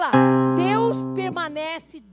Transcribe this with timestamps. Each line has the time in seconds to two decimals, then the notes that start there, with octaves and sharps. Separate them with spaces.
0.13 C3 C4 G#5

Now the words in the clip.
lá. Deus permanece